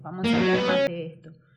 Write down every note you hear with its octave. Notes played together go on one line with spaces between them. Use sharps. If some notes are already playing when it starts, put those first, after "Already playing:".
A#3
E3
F#3
B3
C#4